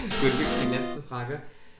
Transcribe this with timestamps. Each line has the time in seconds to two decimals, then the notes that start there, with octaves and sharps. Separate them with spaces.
0.11 C3 G3 A3 A#3 A4
0.44 B3 F4 F#4 D#5